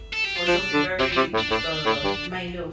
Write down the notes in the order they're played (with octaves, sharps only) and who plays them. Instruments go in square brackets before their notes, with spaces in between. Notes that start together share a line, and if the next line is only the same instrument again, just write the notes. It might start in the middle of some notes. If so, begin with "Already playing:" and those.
[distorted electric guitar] A4
G4
F4
[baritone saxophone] F3 [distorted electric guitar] D4
[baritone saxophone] D3
[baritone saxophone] C3 [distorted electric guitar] C4
[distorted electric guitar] G3
[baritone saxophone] C3
A2
[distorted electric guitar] D4
[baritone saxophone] A2 [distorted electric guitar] D4
[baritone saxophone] A2
G2